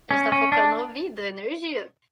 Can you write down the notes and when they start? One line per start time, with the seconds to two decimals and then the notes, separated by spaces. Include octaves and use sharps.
0.11 C#4
0.32 C#4
0.52 D4